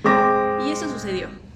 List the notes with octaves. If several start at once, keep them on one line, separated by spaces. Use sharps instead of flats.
G#3 C4 D6 A#6